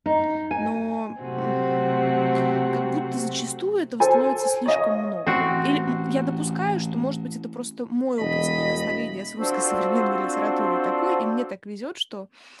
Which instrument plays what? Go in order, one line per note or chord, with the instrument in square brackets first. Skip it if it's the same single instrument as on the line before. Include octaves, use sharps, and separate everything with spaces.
[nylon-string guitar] D#4
G#5
[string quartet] C3 F#3 A3 C4 F#4
[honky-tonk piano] A4 C5 G#5
C#5 D#5 F5
[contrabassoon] A1 [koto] C4 F#4
[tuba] E1 [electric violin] D#5 B6 [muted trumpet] B5
[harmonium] C4 D4 F4 F#4 A4 C5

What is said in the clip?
Но как будто зачастую этого становится слишком много. Или я допускаю, что, может быть, это просто мой опыт соприкосновения с русской современной литературой такой, и мне так везет, что